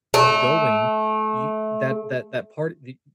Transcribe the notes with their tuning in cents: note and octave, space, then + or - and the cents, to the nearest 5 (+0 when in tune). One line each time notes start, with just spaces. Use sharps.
A3 -25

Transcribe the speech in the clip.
going, you that that that part the